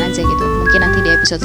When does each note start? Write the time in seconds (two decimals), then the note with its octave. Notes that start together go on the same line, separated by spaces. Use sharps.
0.24 C#6
0.66 G#6
1.08 G#6